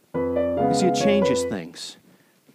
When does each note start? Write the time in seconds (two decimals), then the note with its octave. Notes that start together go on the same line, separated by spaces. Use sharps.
0.14 F2 B4
0.36 D5
0.57 C#3 G#3 B3 F5
0.79 F5
0.99 F2 C#5
1.22 B4